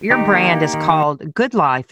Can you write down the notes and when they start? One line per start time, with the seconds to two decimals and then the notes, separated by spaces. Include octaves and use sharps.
0.10 D#3 D#4 G4
0.32 A#3
0.52 A#3
0.73 D#3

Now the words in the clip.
Your brand is called Good Life.